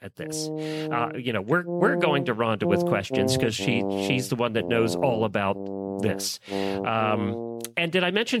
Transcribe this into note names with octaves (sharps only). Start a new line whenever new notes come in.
D#3
F3
F3
C3
G2
F2
G2
G2
A#2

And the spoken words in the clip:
at this. Uh, you know, we're, we're going to Rhonda with questions because she, she's the one that knows all about this. Um, and did I mention